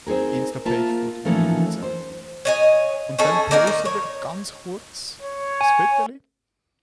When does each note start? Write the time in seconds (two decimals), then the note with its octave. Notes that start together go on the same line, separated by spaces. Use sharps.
0.06 C4 D#4 G#4 A#4
0.65 A#3 F4 E5 A5
1.25 E3 F3 A3 A#3 C#4 D#4
1.83 C5
2.45 C#5 D#5 G#5
3.19 C#4 D#4 G#4 A4
3.51 A#3 D#4 A#4 D5
3.67 D#3
3.85 C#5
5.22 C#5
5.61 G#5